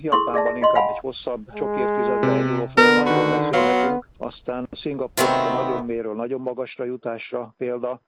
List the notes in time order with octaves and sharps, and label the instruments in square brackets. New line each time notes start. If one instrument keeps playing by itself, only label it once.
[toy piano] E4 G#4 A4 C6 C#6
G#4 D5 E5 A5
E5
F4 D#5 C6
F5 F#5 G#5 A5 B5
[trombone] G#3
[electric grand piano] C3
[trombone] D3 [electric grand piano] B3 [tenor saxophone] A#4
[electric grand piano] D#3 B4 [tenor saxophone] F#4
[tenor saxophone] F#3 [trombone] B3 [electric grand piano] F5 C6
[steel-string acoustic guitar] C3 D#3 F#3 A3 B3 C4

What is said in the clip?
Japánban inkább egy hosszabb, sok évtizedre elnyúló folyamatról beszélhetünk. Aztán Szingapur az a nagyon méről, nagyon magasra jutásra példa.